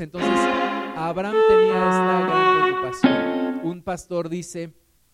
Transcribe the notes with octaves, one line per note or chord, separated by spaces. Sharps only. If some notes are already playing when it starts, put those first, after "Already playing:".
G#3 C4 C#4 F4
A4
F#3
F#4
C4 C#4 F4 A4 C#5 D#5